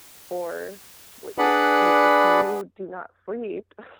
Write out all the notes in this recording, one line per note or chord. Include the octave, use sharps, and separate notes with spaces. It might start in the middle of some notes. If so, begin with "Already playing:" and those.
D4 G#4 B4 D5 F#5 B5